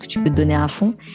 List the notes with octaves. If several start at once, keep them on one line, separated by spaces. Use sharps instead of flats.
A3
D3
F2